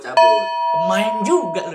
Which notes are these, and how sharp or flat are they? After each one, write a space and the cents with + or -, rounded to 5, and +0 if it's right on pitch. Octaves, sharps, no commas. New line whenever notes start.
E5 +0 A#5 +45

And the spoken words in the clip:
cabut Pemain juga lu